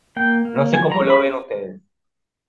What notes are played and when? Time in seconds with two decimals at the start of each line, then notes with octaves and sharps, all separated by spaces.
0.16 A#3 G5
0.45 A#3
0.73 F3 G#5
0.92 A#5
1.01 C#4
1.10 B5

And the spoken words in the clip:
No sé cómo lo ven ustedes.